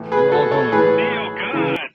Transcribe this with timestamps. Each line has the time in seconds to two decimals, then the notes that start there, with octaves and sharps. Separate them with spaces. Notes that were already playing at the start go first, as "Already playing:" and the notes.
Already playing: A2 E3
0.12 G#4 B4
0.32 F#4 A4
0.51 A4 C#5
0.72 A2 E3 G#4 B4
1.53 C#3 E3